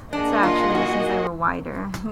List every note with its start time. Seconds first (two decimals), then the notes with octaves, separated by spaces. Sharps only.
0.12 A#3 D4 D#4 G#4 D#5 F#5
0.43 F4
0.75 F#4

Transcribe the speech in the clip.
to actually since they were wider.